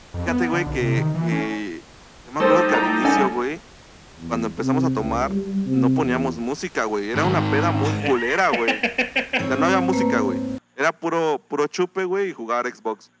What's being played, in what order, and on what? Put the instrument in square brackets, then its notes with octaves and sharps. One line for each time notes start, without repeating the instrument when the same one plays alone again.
[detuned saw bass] F2
B3
B3
D3
B1
C3
D#3
E3
C#4
[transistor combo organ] G3 A3 D#4 [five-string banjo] A4 C5
[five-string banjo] A#5
C#4 A4 G#5
[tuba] E2
C3
C#2
G3
C3
E2
[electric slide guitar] G#2 D#3
[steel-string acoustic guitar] G#2 C4 C#5
[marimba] A3 A#3 B4